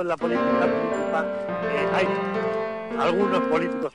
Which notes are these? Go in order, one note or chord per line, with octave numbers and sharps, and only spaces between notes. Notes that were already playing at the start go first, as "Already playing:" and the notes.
A#3
D4
C4
A#3
A3
G3
F3
A3
G3
F3
G3
A3
A#3
C4